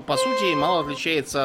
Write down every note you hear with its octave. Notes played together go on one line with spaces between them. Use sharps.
C5 C6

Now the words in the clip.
по сути мало отличается